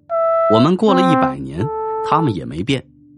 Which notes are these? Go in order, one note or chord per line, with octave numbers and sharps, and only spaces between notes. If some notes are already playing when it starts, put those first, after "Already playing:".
E5
C4
A4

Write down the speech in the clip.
我们过了一百年，他们也没变；